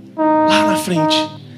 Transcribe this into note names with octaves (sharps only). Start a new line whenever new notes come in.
D#4
D#4